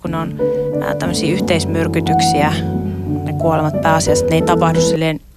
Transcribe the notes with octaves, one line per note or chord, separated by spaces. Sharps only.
D2
D3 B4
D3 D5
D2
F#2
E3
E3 F#5
F#2
F#2
D3
D3 E5
F#2 D5
E2 B4
E3 A4
E3 B4